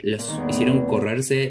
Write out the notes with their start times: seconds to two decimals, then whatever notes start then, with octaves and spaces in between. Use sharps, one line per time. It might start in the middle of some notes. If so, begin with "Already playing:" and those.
0.19 A#2
0.28 D#3
0.38 E2
0.47 A2
0.57 B2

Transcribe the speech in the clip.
los hicieron correrse